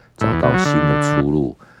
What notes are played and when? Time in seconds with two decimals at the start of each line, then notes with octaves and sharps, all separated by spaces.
0.21 A2
0.32 E2
0.43 B2
0.54 F#3
0.65 D3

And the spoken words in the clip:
找到新的出路，